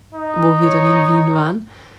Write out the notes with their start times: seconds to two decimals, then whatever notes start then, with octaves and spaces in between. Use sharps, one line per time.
0.15 D#4
0.63 C#5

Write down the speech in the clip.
wo wir dann in Wien waren,